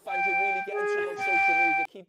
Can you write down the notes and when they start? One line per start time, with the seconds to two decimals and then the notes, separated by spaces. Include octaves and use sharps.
0.07 G5
0.71 G#4
1.18 G5